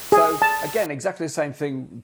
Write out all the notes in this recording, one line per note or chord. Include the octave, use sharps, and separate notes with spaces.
G#4
A5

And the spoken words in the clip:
So again, exactly the same thing.